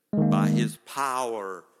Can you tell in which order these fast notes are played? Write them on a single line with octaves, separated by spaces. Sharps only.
G#3 D#3 A#3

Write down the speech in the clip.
by his power